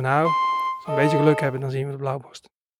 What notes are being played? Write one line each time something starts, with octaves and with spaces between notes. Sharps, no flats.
C6
A4 D#5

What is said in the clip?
Van nou, als we een beetje geluk hebben, dan zien we de blauwborst.